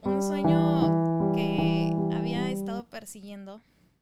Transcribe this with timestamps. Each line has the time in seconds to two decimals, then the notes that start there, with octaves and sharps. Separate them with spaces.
0.06 G3
0.44 E3
0.82 E3
1.20 G3
1.58 E3
1.97 G3
2.36 G3